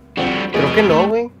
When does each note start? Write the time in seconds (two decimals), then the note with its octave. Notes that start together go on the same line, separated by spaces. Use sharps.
0.17 D3 F3 G3 C4 F#4
0.54 F1 F3 G#4 B4 D#5
0.90 A3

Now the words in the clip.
Creo que no, güey.